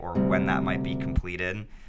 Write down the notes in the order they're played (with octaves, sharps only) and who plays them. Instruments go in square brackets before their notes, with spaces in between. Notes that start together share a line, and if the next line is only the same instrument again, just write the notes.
[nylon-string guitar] D2 C3 G3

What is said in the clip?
or when that might be completed.